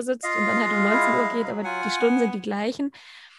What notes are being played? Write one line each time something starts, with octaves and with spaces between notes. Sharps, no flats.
F4 D#5 F5
G#3
E4
F#3
F4 F#5 G#5
B3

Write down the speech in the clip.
sitzt und dann halt um 19 Uhr geht, aber die Stunden sind die gleichen.